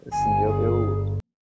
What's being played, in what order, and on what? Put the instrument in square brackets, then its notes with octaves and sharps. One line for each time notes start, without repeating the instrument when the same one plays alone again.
[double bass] G1 [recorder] G#5
[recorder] G#4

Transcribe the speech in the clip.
Assim, eu, eu,